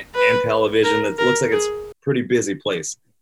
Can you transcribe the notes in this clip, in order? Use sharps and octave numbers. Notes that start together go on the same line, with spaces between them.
B4
A#4
A#4
G#4